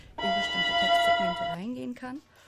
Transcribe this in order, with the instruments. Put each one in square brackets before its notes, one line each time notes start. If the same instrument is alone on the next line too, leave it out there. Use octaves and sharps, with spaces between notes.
[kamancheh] F5 B5